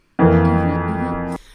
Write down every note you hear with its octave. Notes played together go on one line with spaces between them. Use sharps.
F2 E3 A#3